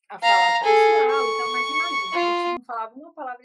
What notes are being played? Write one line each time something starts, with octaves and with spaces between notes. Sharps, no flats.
F5 A#5
G#4 A4
C#6
F4